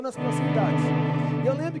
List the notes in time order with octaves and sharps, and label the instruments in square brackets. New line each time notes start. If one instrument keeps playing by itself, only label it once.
[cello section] C3 D#3 B3 D4 A4